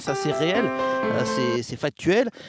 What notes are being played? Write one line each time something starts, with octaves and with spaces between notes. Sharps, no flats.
G4
E5
C4
C5
A3
C5